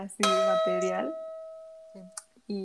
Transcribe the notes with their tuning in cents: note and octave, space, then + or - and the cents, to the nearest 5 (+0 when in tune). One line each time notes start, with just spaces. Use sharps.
E5 -40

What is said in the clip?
así material Sí, y